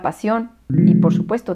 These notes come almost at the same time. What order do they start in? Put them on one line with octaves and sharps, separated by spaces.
C3 D#3 F3 G#3